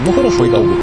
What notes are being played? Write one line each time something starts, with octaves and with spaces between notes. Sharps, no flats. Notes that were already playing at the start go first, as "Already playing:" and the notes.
F4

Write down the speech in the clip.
Ну, хорошо, по да, итогу.